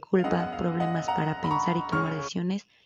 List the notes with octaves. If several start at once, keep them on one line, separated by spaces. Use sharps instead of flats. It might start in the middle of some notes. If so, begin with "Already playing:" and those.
F5
F#2 F3 G#3 B3 D#5 F#5
F#5
F5
D#5 F#5
F#5 A#5
B5
A#5 C#6
C#2 C#3 G#3 C#4 C#6 F6